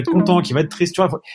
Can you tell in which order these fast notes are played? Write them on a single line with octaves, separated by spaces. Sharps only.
E4 D4 F3 G#3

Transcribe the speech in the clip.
être content, qu'il va être triste, tu vois.